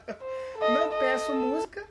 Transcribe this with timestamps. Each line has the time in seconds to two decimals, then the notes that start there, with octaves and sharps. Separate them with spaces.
0.21 C5
0.58 A4 D#5
0.92 A4 D#5
1.29 A4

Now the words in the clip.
não peço música.